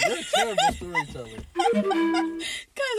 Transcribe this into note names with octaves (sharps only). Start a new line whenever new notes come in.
F4
A#4
G#3
G4
E4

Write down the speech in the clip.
You're a terrible storyteller. Cause